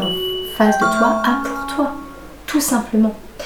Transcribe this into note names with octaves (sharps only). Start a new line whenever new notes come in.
F#4 F#7
G5
A3 C#6 F6
C#4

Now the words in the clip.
en face de toi a pour toi, tout simplement.